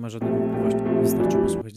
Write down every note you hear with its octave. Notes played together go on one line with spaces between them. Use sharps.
A#1 A#2 A3 C4 G4
A#1 A#2 A3 C4 G4
A#1 A#2 A3 C4 G4
F2 E3 G3 D4